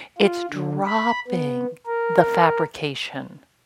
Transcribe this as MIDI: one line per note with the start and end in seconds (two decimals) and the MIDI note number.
0.18 0.46 65
0.50 0.77 50
0.87 1.20 83
1.28 1.66 59
1.86 2.62 70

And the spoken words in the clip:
It's dropping the fabrication